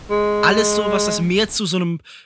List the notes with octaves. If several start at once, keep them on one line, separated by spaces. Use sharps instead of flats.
G#3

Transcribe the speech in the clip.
alles so, was das mehr zu so einem